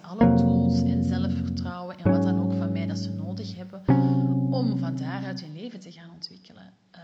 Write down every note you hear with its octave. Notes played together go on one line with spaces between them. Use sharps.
F2 C3 F#3 A#3
G#2 F#3 C#4
C3 F#3 C#4